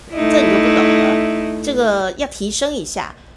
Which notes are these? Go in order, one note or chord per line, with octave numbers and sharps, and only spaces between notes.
A3 D#4 E4